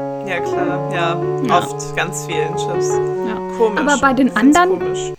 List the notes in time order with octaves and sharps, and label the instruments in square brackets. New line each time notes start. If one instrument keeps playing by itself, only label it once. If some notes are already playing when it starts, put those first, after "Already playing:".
Already playing: [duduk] C#3 [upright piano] C#4
[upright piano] G#4
[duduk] B2 [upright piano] F#4
[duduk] C#3 [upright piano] F4
[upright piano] D4
[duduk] D3 [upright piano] C#4
[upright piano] F4
F#4
[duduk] D3 [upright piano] G#4
[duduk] C#3
D3
[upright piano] G#4
G#4
F#4
G#4
F#4
[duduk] F#3
F3
D3
F3
[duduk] D3 [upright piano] F#4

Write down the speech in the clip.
Ja, klar, ja. ja. Oft ganz vielen Chips. Ja. Komisch. Aber bei den anderen, komisch.